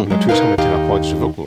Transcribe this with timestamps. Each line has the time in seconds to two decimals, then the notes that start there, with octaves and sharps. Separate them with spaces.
0.10 F#3 G#3
0.29 B2 D#4 A#4 B4 F5
0.58 D#2 D#4 G4 F5